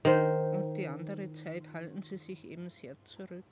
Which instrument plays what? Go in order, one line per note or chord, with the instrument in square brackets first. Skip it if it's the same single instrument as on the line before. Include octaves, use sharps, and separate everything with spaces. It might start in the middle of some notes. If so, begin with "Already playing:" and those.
[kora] D#3 C5